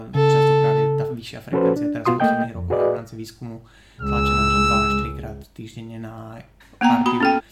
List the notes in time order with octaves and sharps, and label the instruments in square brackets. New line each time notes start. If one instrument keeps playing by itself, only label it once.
[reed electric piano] C#3 [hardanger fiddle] A4
[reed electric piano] F3 C#4 F#4 A4 B4 C5
D4
B2 B3 F4 F#4 C6 D#6
A3 A#3 D#5 G5 G6
F2
F#4 G#4 B4 D5 D#5
[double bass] C#2 G#3 [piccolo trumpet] E6
[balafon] A#3 B3 G5 A#5
F#4 B5
C#4 A4 G5